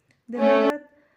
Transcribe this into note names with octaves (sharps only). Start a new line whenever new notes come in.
A3 C#4